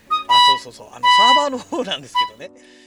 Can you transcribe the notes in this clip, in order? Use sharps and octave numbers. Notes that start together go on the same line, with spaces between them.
D#6
B5
B5
B5